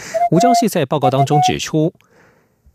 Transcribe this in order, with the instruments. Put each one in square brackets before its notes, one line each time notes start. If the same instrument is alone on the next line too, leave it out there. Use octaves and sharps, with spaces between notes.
[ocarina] E5
F5
E5
F5
F#5
F5
F#5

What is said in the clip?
吴钊燮在报告当中指出，